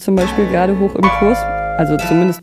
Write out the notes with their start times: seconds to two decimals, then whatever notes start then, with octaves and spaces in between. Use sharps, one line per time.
0.17 B1 A3 B3 C#4
1.03 G#1 D5 F5 B5 C#6
1.99 E3 F3 E5